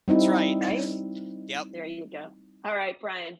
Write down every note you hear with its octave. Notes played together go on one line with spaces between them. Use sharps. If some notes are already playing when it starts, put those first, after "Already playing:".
G3 C4 D#4 E4